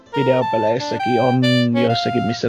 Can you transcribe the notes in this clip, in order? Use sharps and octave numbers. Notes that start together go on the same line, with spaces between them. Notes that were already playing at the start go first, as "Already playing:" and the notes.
A#4
A5
D4
G5
D5
C#4
F5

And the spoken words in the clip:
videopeleissäkin on joissakin, missä